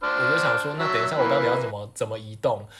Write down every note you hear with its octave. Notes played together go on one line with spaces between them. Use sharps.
D4 C5 F6
F#3 E5
E3 A#3 B4